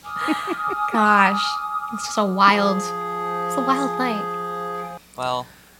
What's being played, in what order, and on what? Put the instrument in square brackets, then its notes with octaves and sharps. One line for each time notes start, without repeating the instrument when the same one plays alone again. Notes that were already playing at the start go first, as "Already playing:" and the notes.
[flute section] G#5 D6 D#6 F6
[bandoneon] F3 G#4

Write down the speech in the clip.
Gosh, it's just a wild, it's a wild night. Well,